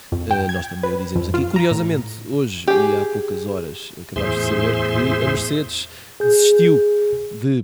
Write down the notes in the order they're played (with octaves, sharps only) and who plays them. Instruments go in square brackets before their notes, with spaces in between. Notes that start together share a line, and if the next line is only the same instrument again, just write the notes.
[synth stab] F2
G5
G#6
B4
F2
F4
A#5
A2
[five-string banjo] G4 G#4
[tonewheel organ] E2 A2 G#4 C5 E5 C6
[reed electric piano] G#4 G6